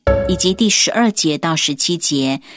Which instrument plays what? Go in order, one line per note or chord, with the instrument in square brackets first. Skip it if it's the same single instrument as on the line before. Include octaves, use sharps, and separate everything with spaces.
[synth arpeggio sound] C2 G#2 A4 C#5